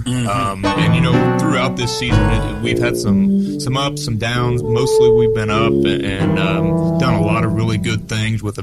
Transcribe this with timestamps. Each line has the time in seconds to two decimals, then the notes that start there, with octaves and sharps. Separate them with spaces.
0.63 D4 B4 D#5 G5 A5 C#6
0.76 F2 D3 E3
1.11 B2 F#3 C4 D4 F#4
1.81 A4
2.09 G1 G#2 D3 D#3 B4 C#5
2.63 A#1
3.05 G3
3.47 D3
4.33 D2
4.63 A4
5.48 C#2
6.20 F2 D#3 E3 G3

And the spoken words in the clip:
Mm-hmm. Um, and, you know, throughout this season, it, it, we've had some some ups, some downs. Mostly we've been up and um, done a lot of really good things with a